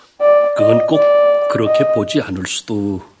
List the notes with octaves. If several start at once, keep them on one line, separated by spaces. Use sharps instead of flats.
D5
D#5
D5
D#5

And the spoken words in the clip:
그건 꼭 그렇게 보지 않을 수도